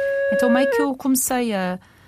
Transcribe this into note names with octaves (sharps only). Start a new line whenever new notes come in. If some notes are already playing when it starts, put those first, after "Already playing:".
Already playing: C#5
A#4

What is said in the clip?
Então, meio que eu comecei a,